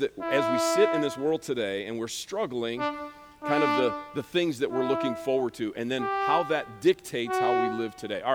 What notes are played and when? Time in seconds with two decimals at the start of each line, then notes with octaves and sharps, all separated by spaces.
0.22 E4
2.79 D4
3.44 D4
4.71 E4
6.00 G4
7.28 F#4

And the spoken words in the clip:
that as we sit in this world today and we're struggling, kind of the, the things that we're looking forward to, and then how that dictates how we live today. All